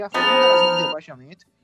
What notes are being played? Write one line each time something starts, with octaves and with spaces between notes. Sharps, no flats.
F3 B3 D4 D#4 G#4 A5 F6